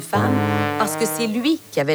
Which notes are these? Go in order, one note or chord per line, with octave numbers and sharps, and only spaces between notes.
G#2 D3
D#3